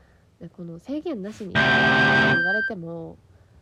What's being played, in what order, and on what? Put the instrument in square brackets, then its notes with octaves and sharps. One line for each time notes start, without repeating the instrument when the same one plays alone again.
[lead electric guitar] D2 C3 [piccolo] G6